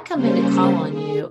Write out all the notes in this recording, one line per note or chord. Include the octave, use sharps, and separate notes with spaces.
C#3 G3 A#3 C#4 C5
G#4